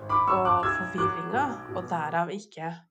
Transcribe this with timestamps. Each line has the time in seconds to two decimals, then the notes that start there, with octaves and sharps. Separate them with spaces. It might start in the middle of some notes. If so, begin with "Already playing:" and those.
Already playing: G#1
0.09 B5 D6
0.27 F#2 C#6 E6
0.45 D6 F#6
0.63 B1 E6 G#6
0.98 F#3 D6 F#6
1.33 B1
1.69 B2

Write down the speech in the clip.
og forvirringa, og derav ikke